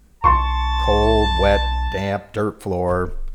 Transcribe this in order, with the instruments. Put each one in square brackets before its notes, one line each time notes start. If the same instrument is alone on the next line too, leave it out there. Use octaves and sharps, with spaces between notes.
[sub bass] B1 [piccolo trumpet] A5 [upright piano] C6 C#6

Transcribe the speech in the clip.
Cold, wet, damp, dirt floor,